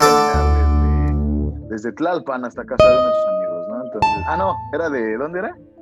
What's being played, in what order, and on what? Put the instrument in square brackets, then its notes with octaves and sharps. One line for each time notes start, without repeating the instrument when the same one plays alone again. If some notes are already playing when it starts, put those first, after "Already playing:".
[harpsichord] D3 A4 D6
[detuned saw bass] D2
[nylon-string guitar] D#5
A5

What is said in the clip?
caminar desde, desde Tlalpan hasta casa de uno de sus amigos, ¿no? Entonces, ah, no, era de, ¿dónde era?